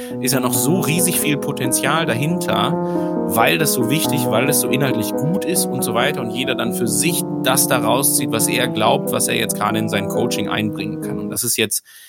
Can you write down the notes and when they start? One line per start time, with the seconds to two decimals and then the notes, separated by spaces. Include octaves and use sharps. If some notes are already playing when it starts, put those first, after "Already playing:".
Already playing: B3
0.10 B2
0.32 B2
0.54 B2
0.76 G#3
0.98 B3
1.20 G#3
1.42 B3
1.64 D#4
1.85 F3
2.07 F3
2.30 F3
2.51 F3
2.72 F3
2.95 D#4
3.16 A#3
3.38 B3
3.59 G#3
3.81 D#4
4.04 B2
4.25 B3
4.47 B3
4.68 G#3
4.90 D#4
5.13 B3
5.34 B3
5.56 F#3
5.79 F#3
6.00 F#3
6.22 E4
6.43 E4
6.66 F#3
6.86 D3
7.08 F3
7.31 D3
7.53 F3
7.74 D3
7.96 D3
8.18 D3
8.39 F3
8.62 E3
8.84 G3
9.05 B3
9.27 E3
9.48 G3
9.70 E3
9.93 G3
10.14 B3
10.36 D#3
10.58 D#3
10.79 D#3
11.02 G#3